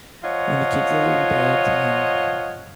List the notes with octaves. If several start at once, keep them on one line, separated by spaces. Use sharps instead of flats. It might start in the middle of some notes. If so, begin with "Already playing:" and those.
F3 F4 C#5 D#5 F#5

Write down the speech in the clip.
when the kids are in bed and